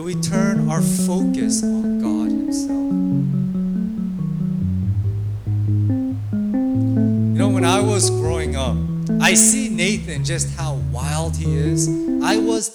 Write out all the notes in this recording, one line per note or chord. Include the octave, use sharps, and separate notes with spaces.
E3
A3
D#3
F#3
F#3
C4
A3
A3
A3
D#4
C#4
C#4
C#4
F#3
C#3
F#3
F#3
A3
F#3
D#3
F#3
F#2
G#2
A1
A1
G#2
G#2
C4
G#2
G#3
C4
A2
A3
A2
C4
F#4
A2
F#4
D#2
D#2
E3
E3
A3
A3
A3
E3
C#2
C#3
C#2
C#3
E2
D#3
E2
D#3
E4
E4
C4
E4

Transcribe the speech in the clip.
we turn our focus on God Himself. You know, when I was growing up, I see Nathan just how wild he is. I was